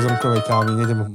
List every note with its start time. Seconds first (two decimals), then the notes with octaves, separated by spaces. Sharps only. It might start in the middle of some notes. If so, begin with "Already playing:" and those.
Already playing: A3 D#4 F#4
0.08 F#5
0.22 E5
0.36 D#5
0.51 C6
0.62 F#6
0.68 E6
0.84 F#6